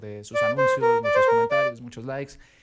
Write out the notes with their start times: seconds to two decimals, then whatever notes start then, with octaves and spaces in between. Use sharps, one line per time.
0.35 D5
0.58 C5
0.82 A#4
1.04 D5
1.15 C5
1.27 A#4
1.51 D5